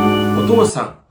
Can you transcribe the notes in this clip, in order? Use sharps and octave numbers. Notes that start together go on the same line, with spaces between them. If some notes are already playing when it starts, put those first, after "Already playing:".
Already playing: G#2 G#3 D4 F#4 D5 F#5